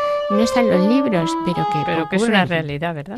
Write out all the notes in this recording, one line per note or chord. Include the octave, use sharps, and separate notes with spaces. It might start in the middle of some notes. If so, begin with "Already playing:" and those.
Already playing: D5
C5
D4
E4
G#4